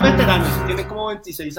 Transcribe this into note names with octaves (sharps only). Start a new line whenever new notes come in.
C2 F#2 C3